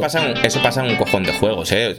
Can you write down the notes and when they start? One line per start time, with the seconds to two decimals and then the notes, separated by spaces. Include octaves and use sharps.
0.18 C3 D#3 G3 A#3 A#4
0.36 C4
0.53 C3 D#3 G3 A#3 D4
0.89 F#2 D3 G3 C4 F#4
1.07 A4
1.24 F#2 D3 G3 C4 A4